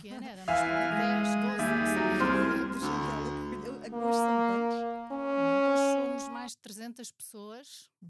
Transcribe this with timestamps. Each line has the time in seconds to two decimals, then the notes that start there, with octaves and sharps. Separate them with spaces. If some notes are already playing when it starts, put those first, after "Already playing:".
0.48 E3 E5 F5 G#5 F6
0.92 G#3
1.59 D#2 G3 G#4 E5 G#5
1.96 F#3
2.20 C2 C5 C6 F6
2.82 D2
3.94 A#3
5.12 C#4